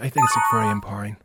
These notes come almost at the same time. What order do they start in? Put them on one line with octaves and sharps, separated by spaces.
A5 D#6 F#6 C#6 A#5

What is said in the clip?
I think it's very empowering.